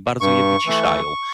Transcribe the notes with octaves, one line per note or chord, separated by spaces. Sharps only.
G2 C#6
E3 A3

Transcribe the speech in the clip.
bardzo je wyciszają,